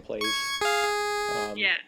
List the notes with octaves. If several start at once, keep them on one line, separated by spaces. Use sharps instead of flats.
C#6 G#6
G#4 F5
G#4